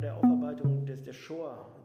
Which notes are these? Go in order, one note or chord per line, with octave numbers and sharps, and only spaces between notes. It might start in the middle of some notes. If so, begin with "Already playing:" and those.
Already playing: A2
B3
C#3